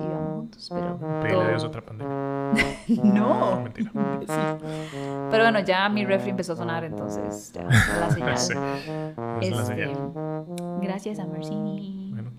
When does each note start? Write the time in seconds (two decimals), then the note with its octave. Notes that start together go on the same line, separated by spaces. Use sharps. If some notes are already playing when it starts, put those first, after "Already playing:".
Already playing: D#3
0.70 F3
1.02 D#3
2.00 C#3
2.98 B2
3.95 C#3
4.28 D#3
4.61 D#3
4.93 C#3
5.91 B2
6.56 A#2
6.90 G#2
7.54 F2
7.87 G#2
8.20 B2
8.52 C#3
8.85 D#3
9.17 A#2
9.50 B2
9.83 C#3
10.15 D#3
10.47 F3
11.13 D#3